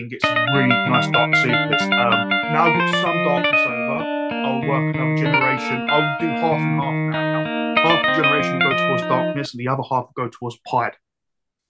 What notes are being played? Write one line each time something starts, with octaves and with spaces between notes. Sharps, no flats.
D4 D#5
D#5
F5
G3
F5
D#3
F5
D#3 F5
F5
D4 F5
F5
G3
F5
D4 F5
F5
A#3
A#4
F3
C5
D5
F3 D#5
D4
D5
D#5
A#3
D4
A#3
D#3
D#3
D4
A#4
A4
A#3
D#4 F5
A#3
D#3
D#3
D#4
A#3
D#4 D#5
D5
C4 D#5
D#5
F3
F5
F3 D#5
D#4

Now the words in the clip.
and get some really nice dark supers. Um, now I've got some darkness over. I'll work another generation. I'll do half and half now. Half the generation will go towards darkness, and the other half will go towards pied.